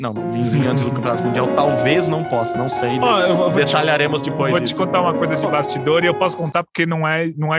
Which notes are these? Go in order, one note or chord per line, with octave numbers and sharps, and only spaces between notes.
F3 F4
C#3 C#4
F3 F4
F#3 F#4
G#3 G#4
A#3 A#4
C#4 C#5
D#4 D#5
F#4 F#5
F#4 F#5
F4 F5
F#5
F4 F5
F#4 F#5
G#5
F#4 F#5
G#4 G#5
F#4 F#5
F4 F5
D#4 D#5
C#4 C#5
D#3 D#4
C#3 C#4
C#3 C#4
D#3 D#4
C#4
D#4
C#4
D#4
C#3 C#4
A#3
C4
A#3 A#4
C#4 C#5
D#4 D#5
D#4 D#5
F#4 F#5
G#4 G#5
F#4 F#5
F#4 F#5
G#4 G#5
G#5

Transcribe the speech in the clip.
Não, não, vinhozinho antes do Campeonato Mundial, talvez não possa, não sei. Oh, detalharemos te, depois. Vou isso. te contar uma coisa de bastidor e eu posso contar porque não é, não é